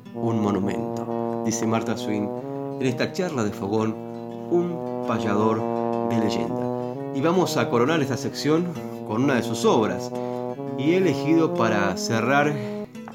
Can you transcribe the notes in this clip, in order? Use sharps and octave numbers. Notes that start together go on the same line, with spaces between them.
A#2
A#2
A#2
A#2
B2
C#3
D#3
A#2
A#2
B2
A#2
A#2
B2
C#3
D#3
C#3
B2
A#2
A#2
B2
B2
C#3
C#3
F3
G#3